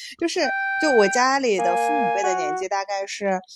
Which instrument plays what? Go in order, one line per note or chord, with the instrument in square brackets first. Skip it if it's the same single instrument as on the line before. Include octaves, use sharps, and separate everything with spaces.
[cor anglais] G5
[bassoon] A#3 [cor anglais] G#5
[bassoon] F#4